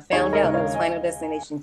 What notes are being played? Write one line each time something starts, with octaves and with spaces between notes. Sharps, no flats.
D#2 G#4 C#5
A#4 D#5
C#3 G#3
C#5 F5
D#5 G#5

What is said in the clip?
found out, and it was Final Destination